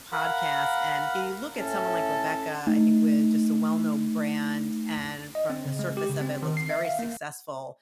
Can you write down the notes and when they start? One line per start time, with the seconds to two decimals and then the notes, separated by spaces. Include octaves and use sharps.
0.12 A#4 F5 F#5 B5
1.56 A2 C#4 A4
2.67 A3 D#4
5.35 D#5
5.50 C4
5.66 C#3
5.79 G#3
5.97 G4
6.09 C#3
6.21 C4
6.43 D#3
6.57 C7
6.70 E5
6.85 F5
6.99 A#3